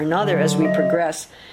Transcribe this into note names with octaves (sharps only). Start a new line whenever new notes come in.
D3 F#3
D#5 E5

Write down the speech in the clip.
another as we progress,